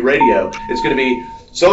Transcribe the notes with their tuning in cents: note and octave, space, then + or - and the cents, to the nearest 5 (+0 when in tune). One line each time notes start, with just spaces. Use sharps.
A#5 -40